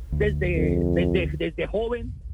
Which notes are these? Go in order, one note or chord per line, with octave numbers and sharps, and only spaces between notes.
D2
F2